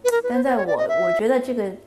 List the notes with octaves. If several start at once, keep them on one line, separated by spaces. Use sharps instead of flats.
B4
A#4
B4
C5
C5
C#5
D5
D#5
E5